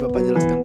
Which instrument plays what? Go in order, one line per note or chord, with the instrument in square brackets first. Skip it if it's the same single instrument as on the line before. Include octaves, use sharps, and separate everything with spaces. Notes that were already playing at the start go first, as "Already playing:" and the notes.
Already playing: [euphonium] B3
[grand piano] F#3
E3